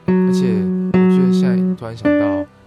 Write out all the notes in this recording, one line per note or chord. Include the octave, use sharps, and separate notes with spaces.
F#3
F#3
D4